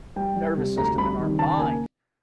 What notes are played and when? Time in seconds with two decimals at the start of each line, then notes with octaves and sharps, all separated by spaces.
0.16 G3 G5
0.36 G3
0.58 C3
0.78 D2 A#5
0.97 G3 B5
1.18 D#3
1.39 C#3 A5
1.59 A#3 G#5